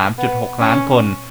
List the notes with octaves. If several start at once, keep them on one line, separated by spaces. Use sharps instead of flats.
B3
C#4